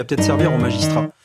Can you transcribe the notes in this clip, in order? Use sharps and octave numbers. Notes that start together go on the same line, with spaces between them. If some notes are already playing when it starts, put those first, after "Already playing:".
G2 D#4
D#3
G2
D#3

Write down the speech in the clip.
a peut-être servir aux magistrats.